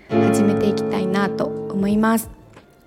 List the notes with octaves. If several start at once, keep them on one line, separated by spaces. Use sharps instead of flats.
A2 D#3 A3 C#4 F4 G#4